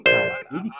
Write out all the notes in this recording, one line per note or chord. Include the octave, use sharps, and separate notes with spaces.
A#1 C5